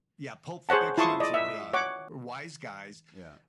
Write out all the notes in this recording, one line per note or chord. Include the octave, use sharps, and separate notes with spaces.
G#4 C5 C#5 F#5 A5
E4 F4 A5 C6 C#6 D#6
D5 D#5
E5
C#5 F#5 D6